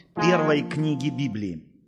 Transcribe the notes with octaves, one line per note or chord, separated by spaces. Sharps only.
F3 G#3 A#3 F4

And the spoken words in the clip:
первой книги Библии.